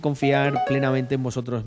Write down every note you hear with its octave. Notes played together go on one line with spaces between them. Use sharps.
F5
D#5
G#4
F#5
C#5